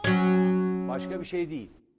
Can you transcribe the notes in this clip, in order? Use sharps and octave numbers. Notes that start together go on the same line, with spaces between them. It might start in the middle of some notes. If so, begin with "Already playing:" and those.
F#3 C#4